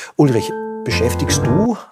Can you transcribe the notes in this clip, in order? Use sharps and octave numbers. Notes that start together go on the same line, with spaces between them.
A3
G6
F2 B3 G5 B5 C7
G1 C#2 A#3 D4 G6
D#1 A3 A#4 G#5 D6